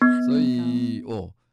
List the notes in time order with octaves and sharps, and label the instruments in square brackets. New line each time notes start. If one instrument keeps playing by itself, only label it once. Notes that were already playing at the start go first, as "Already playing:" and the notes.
[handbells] B3